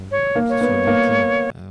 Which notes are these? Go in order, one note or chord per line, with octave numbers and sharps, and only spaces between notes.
C#5
A#3
C#5
B3
A#3